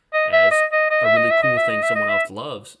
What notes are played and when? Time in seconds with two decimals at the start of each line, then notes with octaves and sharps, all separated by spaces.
0.13 D#5
0.33 E5
0.51 D#5
0.72 D#5
0.91 D#5
1.05 E5
1.16 D#5
1.30 E5
1.43 D#5
1.57 E5
1.69 D#5
1.82 E5
1.95 D#5
2.09 E5